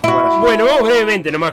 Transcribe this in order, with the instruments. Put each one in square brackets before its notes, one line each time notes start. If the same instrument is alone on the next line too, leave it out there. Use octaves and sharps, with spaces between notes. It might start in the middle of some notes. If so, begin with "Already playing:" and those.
[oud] E4 F#4